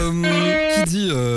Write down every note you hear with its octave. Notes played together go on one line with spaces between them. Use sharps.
D#4
D4
D#4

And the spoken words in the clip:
Qui dit